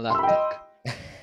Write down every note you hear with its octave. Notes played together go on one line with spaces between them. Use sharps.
D#5 G5 B5 C6 E6